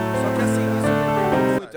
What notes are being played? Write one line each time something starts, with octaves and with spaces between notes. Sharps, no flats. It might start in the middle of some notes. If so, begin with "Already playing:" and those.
Already playing: A2 F#3 A3
C4
A2 A3
D3 A3 D4
A4
G4
F#4
C3 G3 C4 D#4